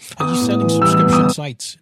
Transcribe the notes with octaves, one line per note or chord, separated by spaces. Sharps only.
B3 D#6
A2
E3
G3 E6
B3
D#6